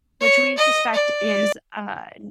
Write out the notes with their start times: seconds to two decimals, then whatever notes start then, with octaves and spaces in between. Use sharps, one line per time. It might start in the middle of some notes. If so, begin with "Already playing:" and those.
0.20 C#5
0.57 D#5
0.93 D5